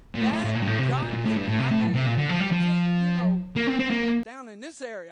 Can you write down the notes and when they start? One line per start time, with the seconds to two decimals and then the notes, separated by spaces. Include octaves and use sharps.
0.15 A#2
0.21 A2
0.33 A2
0.44 A2
0.55 A#2
0.62 G2
0.67 A2
0.79 C3
0.90 C3
1.02 A#2
1.13 A#2
1.26 A2
1.37 G2
1.48 A2
1.59 C3
1.71 A2
1.95 C3
2.06 A#2
2.18 D3
2.29 F3
2.40 G3
2.52 F3
3.57 A#3
3.67 C4
3.79 C4
3.91 A#3